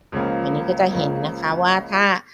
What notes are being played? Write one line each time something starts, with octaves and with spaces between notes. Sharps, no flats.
C#2 C#3 F3 A#3
C#2 C#3 F3 A#3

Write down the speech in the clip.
อันนี้ก็จะเห็นนะคะว่าถ้า